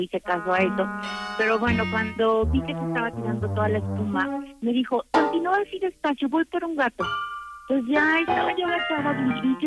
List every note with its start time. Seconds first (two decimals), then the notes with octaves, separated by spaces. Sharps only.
0.25 G#3
0.57 G3 A#3 B4
1.01 F#4 F#5
1.67 F#2 D#4 F4
2.43 D#2
2.57 E3
3.13 A#2
3.41 G2
3.82 G2
4.13 C#4
5.14 D#3 G#3 D4
7.00 D6 F6 F#7
7.96 G4 A6
8.28 G#2 B3 F4 F#5 G#5
8.65 F4 G#4
8.78 D#5 F5
8.98 B2 D#3 G3 A3
9.28 D#3 G#3 G5
9.44 F3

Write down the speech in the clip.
hice caso a eso. Pero bueno, cuando vi que se estaba tirando toda la espuma, me dijo, continúa así despacio, voy por un gato. Pues ya estaba yo agachada, vi que